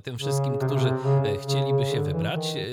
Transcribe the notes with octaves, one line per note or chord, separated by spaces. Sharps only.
C#3
C3
C#3
C3
C#3
C#3
C#3
D3
E3
D#3